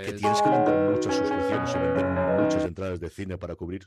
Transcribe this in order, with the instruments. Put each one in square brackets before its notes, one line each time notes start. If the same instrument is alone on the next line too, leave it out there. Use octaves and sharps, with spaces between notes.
[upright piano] G#3 [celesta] G#5 C#6
[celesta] D#5 G#5
[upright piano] D#3
[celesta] C#5 F#5
[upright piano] D#3 [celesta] B4 D#5
[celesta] B4
[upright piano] D#3
[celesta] F#4
[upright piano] C#4 [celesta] B4
[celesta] G#4
[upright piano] C#4
[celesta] B4
[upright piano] B2
[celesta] C#5
[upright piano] C#4
[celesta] B4
[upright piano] F#1 [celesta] C#5
[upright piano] F#2 [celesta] C#5
[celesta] B4 D#5
[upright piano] D#3